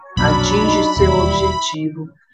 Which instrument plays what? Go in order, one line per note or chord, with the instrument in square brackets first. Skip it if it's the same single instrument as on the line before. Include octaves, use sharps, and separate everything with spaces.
[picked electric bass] B1 F2 A#2 [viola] F#3 D4 [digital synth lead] B5
[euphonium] D#4
[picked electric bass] E1 D#2 [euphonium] G3 [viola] E4